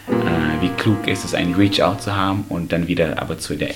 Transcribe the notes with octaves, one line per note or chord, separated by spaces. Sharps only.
A#2 G3 B3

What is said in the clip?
äh, wie klug ist es, einen Reach-Out zu haben und dann wieder aber zu der